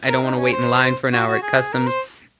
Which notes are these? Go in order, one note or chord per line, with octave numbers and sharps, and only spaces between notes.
A#4
D#4
C#4
C5
C5
F#4
F#4
G#4
A#4
C5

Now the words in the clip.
I don't want to wait in line for an hour at customs.